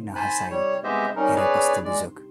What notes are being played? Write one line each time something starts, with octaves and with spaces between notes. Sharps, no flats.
C5 G#5 A5 B5
G3 C#5
G#3 B3 G4 C5 D#5 E5
G3 C#4 D#4 A#4
G#4 B4 C#5 D5
G#3 D5